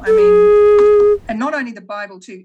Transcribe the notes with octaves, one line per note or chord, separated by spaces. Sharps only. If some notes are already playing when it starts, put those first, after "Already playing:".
A4
G#4